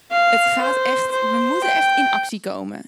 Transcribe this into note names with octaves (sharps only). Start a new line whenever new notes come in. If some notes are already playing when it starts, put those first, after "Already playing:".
F5
C5
C5
G5